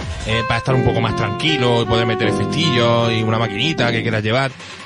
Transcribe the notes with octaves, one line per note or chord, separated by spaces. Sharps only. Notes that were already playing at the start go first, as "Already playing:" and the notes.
Already playing: E2 C#3
C5
C3 F3 A3 C#4 G4
F4
G4
F#4
G#2 D#3 G3 B3 F4
F4
F#4
G4
E3 G#3 B3 D4 F4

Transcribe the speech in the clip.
eh, para estar un poco más tranquilo y poder meter efectillos y una maquinita que quieras llevar.